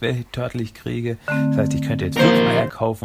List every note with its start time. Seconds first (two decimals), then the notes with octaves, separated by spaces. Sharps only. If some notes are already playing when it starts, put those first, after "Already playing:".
1.28 D3 A3 C4
2.17 D#2 F3 A#3 A#4 C5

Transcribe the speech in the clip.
welche Turtle ich kriege. Das heißt, ich könnte jetzt fünf Eier kaufen